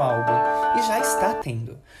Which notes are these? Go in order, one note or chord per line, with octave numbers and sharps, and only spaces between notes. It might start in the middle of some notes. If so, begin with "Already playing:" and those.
Already playing: A3 D4
G5
A3 D4 A5
G5
F#5
A5
A3 D4 G5
A5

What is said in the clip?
álbum. E já está tendo.